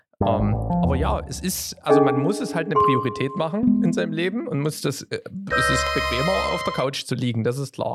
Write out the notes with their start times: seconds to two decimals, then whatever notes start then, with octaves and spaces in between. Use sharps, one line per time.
0.21 G2
0.39 G#1
0.52 A1
0.70 F3
0.84 E2
1.00 C#2
1.89 C#4 D4 G#4 A4 D#5
2.75 G#4 C6
3.63 G#3 B3
5.51 C#2 B4 C#5 D#5 C6 E6 G6 A#6